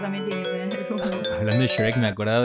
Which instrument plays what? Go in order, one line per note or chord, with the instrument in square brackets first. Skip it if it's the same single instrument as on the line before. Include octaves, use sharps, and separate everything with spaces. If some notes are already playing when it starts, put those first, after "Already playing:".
Already playing: [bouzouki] D3 F#3
[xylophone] A4
[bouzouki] F#3
[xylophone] B4
[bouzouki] B3 [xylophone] C5
[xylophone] C5
[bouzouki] A2
[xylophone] C5
[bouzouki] F#3 [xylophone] D5
[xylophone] D5
E5
[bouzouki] A2